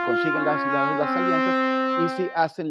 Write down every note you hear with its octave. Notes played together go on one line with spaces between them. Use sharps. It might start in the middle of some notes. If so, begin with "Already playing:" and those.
Already playing: F4
C#4
C4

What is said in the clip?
consiguen las, las, alianzas y si hacen